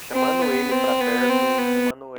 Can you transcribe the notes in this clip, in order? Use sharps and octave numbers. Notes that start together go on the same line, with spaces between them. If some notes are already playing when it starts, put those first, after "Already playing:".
C4
B3
C4
B3
C4
B3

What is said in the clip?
chamando ele para perto, chamando